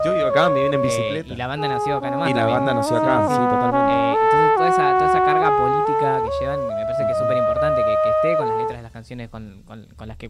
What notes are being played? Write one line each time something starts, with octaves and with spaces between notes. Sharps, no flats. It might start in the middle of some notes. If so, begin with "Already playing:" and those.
Already playing: D#5
C#5
C#5
G#4
C#4
D#4
B3
C#4
A4
F#4
G#4
A4
C#5
E5
D#5
D#5
A4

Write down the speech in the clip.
Yo vivo acá, me vine en Eh, bicicleta. y la banda nació acá nomás. Y la banda nació acá, sí, totalmente. Eh, entonces, toda esa, toda esa carga política que llevan, me parece que es súper importante que, que esté con las letras de las canciones con, con- con las que